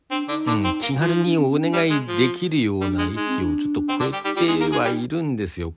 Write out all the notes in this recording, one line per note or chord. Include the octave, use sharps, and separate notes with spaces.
C4 D4
D3 D4 D#4
D3 D4
C4
A#3
F3 F4
D#4
D4
C4
C4
D4
G3
G#3
F3
G3 D4
G#3
F4
G#3 D#4
C4
D4
C4
D3 D4
G3 G4
G3 D#4 G4
G3 F4 G4
G#3 D#4 G#4
A#3 A#4
G#3 G#4
G3 G4
D#4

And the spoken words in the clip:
うん、気軽にお願いできるような域をちょっと超えてはいるんですよ。